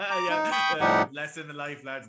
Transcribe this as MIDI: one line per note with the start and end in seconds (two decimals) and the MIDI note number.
0.11 0.28 82
0.11 0.28 86
0.30 0.50 63
0.52 0.73 79
0.52 0.73 83
0.52 0.73 85
0.52 0.73 87
0.52 0.73 91
0.81 1.02 45
0.81 1.02 53
0.81 1.02 55
0.81 1.02 63
0.81 1.02 67
0.81 1.02 78